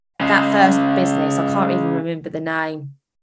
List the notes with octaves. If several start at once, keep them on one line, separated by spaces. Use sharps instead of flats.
C#3 G#3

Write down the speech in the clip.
That first business, I can't even remember the name